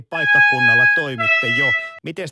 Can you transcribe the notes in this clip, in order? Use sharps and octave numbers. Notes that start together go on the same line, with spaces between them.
G#5
E5